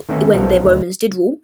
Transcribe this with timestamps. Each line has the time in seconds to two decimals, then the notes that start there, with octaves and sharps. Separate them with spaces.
0.09 D#3 A3 B3 C#4 D#4 A4
0.34 B1 F3 D#4 A4 A#4 F#5
0.64 D2